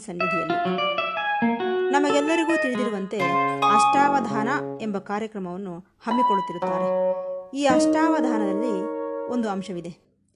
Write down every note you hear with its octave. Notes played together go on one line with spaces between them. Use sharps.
E5
F4
F#3
D5
E5
G#5
A#3
F#4
A4
A5
D#5
G#3
C#3 F4 C5
G#5 C#6 D#6
F#1
C#3
B5
F#3
D#4 A#4 C#5